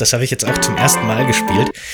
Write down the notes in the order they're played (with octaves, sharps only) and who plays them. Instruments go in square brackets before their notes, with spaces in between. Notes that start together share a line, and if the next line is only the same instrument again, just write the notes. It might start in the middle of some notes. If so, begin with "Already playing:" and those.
[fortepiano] F2 F#6 [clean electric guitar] C#4 G4 A4
[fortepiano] F2 C6 [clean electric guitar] F#5
[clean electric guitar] C5 D5
[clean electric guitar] A3 A4 [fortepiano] D5
[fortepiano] G3 D4 A#5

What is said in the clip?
Das habe ich jetzt auch zum ersten Mal gespielt.